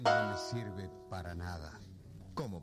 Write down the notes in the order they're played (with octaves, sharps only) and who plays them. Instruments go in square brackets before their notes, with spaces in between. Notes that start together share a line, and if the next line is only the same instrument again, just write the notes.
[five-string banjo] E4 F#4 D#5 F5 F#5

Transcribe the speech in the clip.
no me sirve para nada. ¿Cómo